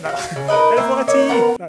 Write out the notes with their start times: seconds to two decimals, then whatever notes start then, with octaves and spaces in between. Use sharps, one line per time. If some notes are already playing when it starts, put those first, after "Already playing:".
0.05 F#4 F5
0.36 C#3
0.48 D#4 A#4 B4 D#5
0.77 A#3 C4 E5
1.08 A#3 D#4 C#5
1.29 B3 A#4 F#5 A#5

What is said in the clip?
Nei da. Er det for ei ti? Nei